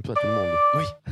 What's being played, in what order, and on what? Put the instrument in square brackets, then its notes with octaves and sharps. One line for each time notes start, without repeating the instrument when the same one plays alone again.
[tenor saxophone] D5 [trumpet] D6